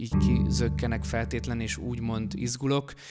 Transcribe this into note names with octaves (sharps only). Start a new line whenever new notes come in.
D2 G2 D3 F#3 G3